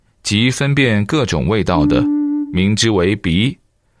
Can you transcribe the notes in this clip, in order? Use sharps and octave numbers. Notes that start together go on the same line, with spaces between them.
D4